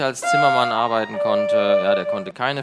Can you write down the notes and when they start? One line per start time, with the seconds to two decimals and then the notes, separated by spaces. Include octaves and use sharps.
0.24 F5
0.76 A#5
1.17 D5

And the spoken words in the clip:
als Zimmermann arbeiten konnte. Ja, der konnte keine